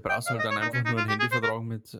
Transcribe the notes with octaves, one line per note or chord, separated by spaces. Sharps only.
G5
F5
D#5
C#5
D#4
C#4
D#4
F4
G4
G#4
C5
A#4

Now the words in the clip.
brauchst halt Äh, dann einfach nur einen Handyvertrag mit